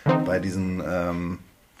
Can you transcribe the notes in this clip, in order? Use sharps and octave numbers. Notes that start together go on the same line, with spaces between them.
D3 E3 C4 D#4